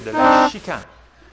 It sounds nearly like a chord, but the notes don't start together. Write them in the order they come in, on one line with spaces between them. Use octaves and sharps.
D#4 C4 D4